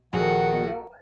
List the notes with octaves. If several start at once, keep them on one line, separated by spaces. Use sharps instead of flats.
A#1 D#3 F#4 G#4 A4 F#5